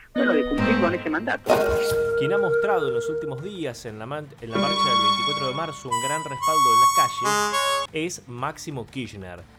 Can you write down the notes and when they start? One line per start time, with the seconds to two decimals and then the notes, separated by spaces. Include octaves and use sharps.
0.16 B3 B4 D#5
0.58 G#2 A3 C4
1.50 G#3 D#4 A#4 D#5
4.55 G3 C#6
5.92 B5
6.42 C#6
7.24 G#3
7.53 C#5